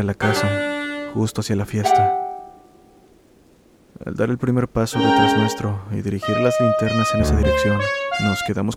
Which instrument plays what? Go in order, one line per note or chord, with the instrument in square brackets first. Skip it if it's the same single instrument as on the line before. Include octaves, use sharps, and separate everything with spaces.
[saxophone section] D#3 F#3 G4
D4
[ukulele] G4 E5 F#5 G5
[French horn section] G#3 C4 C#4 [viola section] A#4 G5 A#5
[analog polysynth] D#5
D#5
D2
C5
C#5
F5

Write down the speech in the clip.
a la casa, justo hacia la fiesta. Al dar el primer paso detrás nuestro y dirigir las linternas en esa dirección, nos quedamos